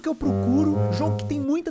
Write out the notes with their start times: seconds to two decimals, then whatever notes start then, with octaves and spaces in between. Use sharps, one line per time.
0.22 G2
0.71 G#2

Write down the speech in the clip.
que eu procuro. Jogo que tem muita